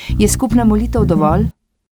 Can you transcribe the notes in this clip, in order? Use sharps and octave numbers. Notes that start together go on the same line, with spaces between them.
F#1 B1
D#1 B2 A#3 B3
A#1
D2 C3 E3 B3
D#3 E3 G3 G#3
D2 C3 E3